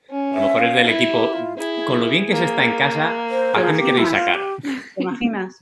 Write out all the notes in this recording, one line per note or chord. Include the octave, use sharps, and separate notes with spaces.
C#4
E5
F5
E4
G4
F4
E4 G#4
A#3
C5
G#4
G4
E4
F4
G4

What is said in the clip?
A lo mejor es del equipo, con lo bien que se está en casa, ¿para qué me queréis sacar? ¿Te imaginas?